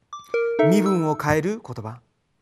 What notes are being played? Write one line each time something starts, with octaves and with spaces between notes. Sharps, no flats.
D6
A#4
D#4 A4 E5
E6